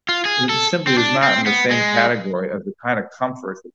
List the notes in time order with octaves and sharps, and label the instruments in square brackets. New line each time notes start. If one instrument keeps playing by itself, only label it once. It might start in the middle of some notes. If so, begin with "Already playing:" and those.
[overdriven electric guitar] F4
G#4
A4
C4
D4
C4
B3
G#3